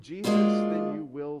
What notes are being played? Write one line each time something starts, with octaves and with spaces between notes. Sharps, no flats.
G#3 A#3 D4 F4 F#4